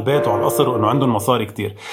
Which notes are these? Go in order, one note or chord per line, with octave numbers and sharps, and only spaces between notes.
F4 G#4 A#4 D5 C6 D6